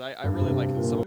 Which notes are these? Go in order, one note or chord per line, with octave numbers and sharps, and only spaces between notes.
G2
C3
A#2